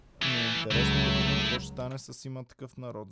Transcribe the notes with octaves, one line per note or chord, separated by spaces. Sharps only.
E3 A3
C#2 F#3 A3 E4